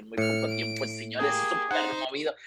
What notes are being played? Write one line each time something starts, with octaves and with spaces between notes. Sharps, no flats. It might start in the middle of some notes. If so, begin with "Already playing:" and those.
A2 F6 C#7
D7
A#3 G4 G#4
D#4 C5 F#5